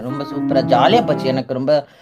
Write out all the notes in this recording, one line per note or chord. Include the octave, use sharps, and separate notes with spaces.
D#4
C#3
E3
C4
E3
G3